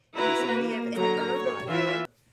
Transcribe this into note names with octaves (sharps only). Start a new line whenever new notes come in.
E4 F#4 B4 A#5
A#3
D3 F#3 A#5
C#5
E3 F4 E5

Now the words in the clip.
You cannot meat give an herbivore